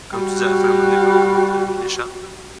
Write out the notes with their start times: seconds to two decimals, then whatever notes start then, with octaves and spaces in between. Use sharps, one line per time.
0.13 G3 F#4